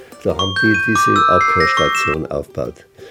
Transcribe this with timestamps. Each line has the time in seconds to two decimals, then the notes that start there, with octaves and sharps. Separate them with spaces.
0.39 C#6
0.56 G6
0.74 D#7
0.95 D6
1.16 E6
1.41 C7
1.60 A#6
1.77 C#6
1.95 E7